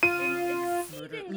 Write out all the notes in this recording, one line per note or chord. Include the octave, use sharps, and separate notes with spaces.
F4 D#7